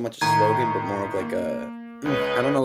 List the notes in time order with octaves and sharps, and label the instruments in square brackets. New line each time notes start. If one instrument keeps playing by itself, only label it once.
[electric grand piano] A2 D#3 [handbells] A#5 G#6
[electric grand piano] A#3
[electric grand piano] C#2 C#5 [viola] B4 D#5